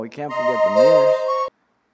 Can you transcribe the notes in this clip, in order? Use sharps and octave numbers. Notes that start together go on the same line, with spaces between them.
D#5 A#5 C6
C5
C#6